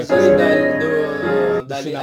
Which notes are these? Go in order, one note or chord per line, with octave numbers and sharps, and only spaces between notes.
G2 G3 C4 F4 G#4 C#5
D#5
C#5
F3 A#3 F4 G#4 D#5